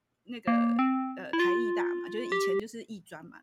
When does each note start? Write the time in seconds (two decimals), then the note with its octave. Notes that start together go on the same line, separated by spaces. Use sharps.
0.47 A#3
0.79 C4
1.33 E4
1.39 F4
2.32 G4